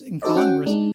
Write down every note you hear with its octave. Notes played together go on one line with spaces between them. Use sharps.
D#4 F#4 A4 C5 D5 D#5
C#4 F#4 F#5 G5
G#3 D4 D#4